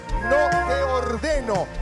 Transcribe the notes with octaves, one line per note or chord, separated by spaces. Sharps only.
D4 A4 A#5
F4 G#6
G#4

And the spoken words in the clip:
no te ordeno